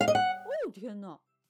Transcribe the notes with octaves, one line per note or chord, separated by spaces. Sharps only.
F5
D#5
F#5